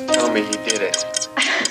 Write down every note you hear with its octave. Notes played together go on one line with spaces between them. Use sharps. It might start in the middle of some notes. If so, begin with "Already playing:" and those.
Already playing: C4
D#4 D#5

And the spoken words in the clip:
tell me he did it.